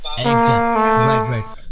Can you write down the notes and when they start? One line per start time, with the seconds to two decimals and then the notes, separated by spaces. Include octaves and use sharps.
0.25 A#3
0.76 A3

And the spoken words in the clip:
पावर पनि Exact- थिएन क्या? त्यो right, बेलामा। right.